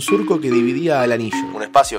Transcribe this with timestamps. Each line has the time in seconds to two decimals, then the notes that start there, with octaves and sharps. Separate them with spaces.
0.08 D#4
0.51 F4
1.00 F#4
1.33 C#4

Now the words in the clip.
surco que dividía al anillo, un espacio